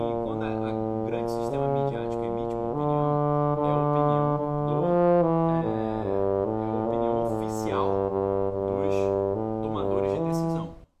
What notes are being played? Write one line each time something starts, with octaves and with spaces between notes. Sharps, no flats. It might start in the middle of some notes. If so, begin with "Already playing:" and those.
Already playing: A#2
A2
A#2
C#3
A#2
D3
D3
D3
F3
E3
A2
G2
A2
A#2
A2
G2
G2
G2
A2
G2
E3